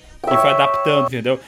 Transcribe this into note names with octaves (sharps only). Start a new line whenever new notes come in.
C#5 E5 G5